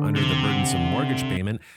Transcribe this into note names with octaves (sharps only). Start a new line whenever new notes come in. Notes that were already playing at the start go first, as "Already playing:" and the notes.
Already playing: D3
C3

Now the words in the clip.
under the burdensome mortgage payment